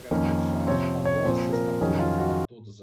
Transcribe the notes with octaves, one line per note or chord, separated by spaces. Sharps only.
F2 D#3 A#3 C#4
C3 F3 C4 C#5
C#5
A#2 F3 C4 C5
A#4
F2 D#3 F#3 C#4 G#4
F4
F#4